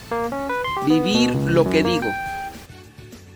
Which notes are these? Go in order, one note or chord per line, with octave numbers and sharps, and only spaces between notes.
A#3
C#4
B4
C6
G4
B3
B2
C#2
F#2
A#3
G5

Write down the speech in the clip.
Vivir lo que digo.